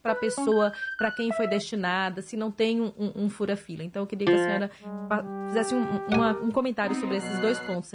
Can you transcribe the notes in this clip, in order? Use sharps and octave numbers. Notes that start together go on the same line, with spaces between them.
B4
C#4
G6
G6
F#6
E5
F3
G3 G#3
G4
G4 A#4 F#5 G#5
B3 C4 D#4
B2 F#3 F#6 C7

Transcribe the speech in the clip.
para a pessoa para quem foi destinada, se não tem um, um, um fura-fila. Então, eu queria que a senhora fizesse um, uma, um comentário sobre esses dois pontos